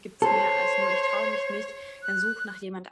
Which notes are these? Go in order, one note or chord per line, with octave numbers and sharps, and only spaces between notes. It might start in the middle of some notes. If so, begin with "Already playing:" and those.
A4 C5 C#5
F#6